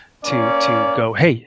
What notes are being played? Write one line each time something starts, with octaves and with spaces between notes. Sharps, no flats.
A#3 C#4 D5